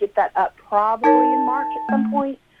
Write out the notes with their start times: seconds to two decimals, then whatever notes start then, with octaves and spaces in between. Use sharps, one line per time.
1.04 D#4 A#4 C#5 A5
1.89 A3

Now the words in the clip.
get that up probably in March at some point.